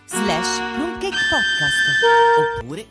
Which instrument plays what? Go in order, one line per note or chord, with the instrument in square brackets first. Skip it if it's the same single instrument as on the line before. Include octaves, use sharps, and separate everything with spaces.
[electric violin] A#3 F#4
G6 A6
[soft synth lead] A#4